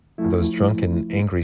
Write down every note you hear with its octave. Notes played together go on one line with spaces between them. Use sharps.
F3 A3 E4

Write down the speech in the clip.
those drunken, angry